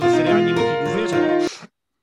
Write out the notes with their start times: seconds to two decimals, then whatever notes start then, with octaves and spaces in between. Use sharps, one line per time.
0.01 B2 F4
0.13 D#4
0.26 G#3 F4
0.56 A#4
0.85 F#3
1.12 D#3 F4
1.21 D#4
1.29 F4